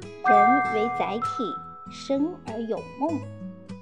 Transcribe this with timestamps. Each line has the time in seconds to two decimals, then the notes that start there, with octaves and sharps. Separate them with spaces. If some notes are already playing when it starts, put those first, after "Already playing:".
0.24 F#5 D6 G6 C7
1.22 E6